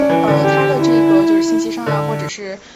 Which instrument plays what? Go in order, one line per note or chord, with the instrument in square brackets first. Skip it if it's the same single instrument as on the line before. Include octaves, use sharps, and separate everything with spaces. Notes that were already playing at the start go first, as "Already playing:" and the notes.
Already playing: [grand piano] C#4 D4
E3
D3
[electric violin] G4
E4
[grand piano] D3